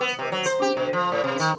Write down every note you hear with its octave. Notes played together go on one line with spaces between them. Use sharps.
B3
C3
F#3
C5
G4
B2
F3
A2
C3
D#3